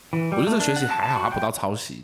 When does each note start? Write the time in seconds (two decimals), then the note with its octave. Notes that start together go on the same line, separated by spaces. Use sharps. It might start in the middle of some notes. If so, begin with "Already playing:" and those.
0.13 E3
0.32 G3
0.47 A3
0.60 D4
0.76 F#5
0.91 A5
1.03 A5
1.16 F#4
1.32 G5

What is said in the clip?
我觉得这学习还好，还不到抄袭。